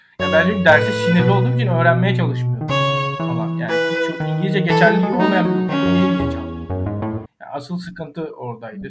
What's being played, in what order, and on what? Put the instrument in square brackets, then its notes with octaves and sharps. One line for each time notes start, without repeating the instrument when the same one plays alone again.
[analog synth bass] F#2 [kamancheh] C#5
[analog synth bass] A2 [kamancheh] B4
[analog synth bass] B2
D#3
[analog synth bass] C#3 [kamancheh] C#5
[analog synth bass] E3
[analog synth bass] E3 [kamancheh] B4
[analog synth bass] D#3
[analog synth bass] E3 [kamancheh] A4
[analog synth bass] G#3
G#3
B3
[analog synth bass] A3 [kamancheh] D#4
[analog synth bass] F#3
[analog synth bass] D#3 [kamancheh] C#4
[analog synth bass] F#2
E2
F#2
G#2
A2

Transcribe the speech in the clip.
Yani ben çünkü dersi sinirli olduğum için öğrenmeye çalışmıyordum falan. Yani Türkçe, İngilizce geçerliliği olmayan bir hukuku niye İngilizce alıyorum ben? Yani asıl sıkıntı oradaydı.